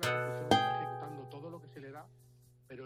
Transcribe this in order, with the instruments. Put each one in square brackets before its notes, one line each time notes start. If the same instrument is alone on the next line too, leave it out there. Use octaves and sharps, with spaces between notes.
[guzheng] B2 A4 F#5
[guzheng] G#4 [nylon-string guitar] G5